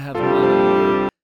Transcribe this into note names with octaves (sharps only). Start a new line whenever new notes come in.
F2 C3 G3 D4 F4 G4 A4
A4 C5